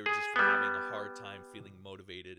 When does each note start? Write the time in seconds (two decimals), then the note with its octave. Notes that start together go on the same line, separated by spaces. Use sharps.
0.06 G#4
0.36 G3 B3